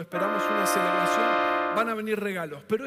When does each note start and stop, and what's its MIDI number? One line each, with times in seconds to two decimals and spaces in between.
0.15 1.92 62
0.15 1.92 64
0.15 1.92 65
0.15 1.92 72
0.15 1.92 75
0.15 1.92 77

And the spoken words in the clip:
esperamos una celebración, van a venir regalos. Pero